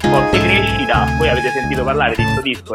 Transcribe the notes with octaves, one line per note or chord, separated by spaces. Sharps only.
C#3 G#3 D#4 F4 G#4 G#5
B1 G#2 C#4 A4 E5 A5
D2 C3 A3
D2
D#1 A2 C#3 A5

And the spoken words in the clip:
forte crescita. Voi avete sentito parlare di questo disco,